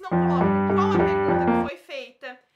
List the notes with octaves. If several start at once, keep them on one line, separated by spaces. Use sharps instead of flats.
F2 F3
G2 G3
G2 G3
F3
G2 G3
F2 F3
A#3